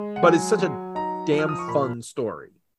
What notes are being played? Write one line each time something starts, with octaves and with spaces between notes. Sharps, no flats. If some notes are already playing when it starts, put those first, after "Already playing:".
Already playing: G#3
F#5
F#3 G#5
F#3
D#4 A#5
F3
F6
D#6
C#6
A#2 B5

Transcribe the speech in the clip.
but it's such a damn fun story.